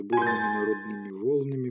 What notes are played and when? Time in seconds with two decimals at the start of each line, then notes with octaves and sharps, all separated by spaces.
0.13 G#5
0.17 C6
0.22 G6
0.27 A6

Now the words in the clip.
бурными народными волнами,